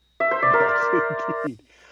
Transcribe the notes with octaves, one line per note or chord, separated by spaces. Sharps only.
E5
C5
D5
A#4